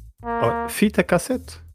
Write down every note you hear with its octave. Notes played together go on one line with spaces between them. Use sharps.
A#3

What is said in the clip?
Ó, fita cassete.